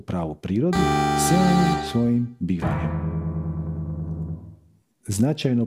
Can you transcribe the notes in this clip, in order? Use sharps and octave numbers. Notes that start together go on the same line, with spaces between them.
D2 G4
E2 G#2 D#3 E3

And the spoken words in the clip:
pravu prirodu samim svojim bivanjem. Značajno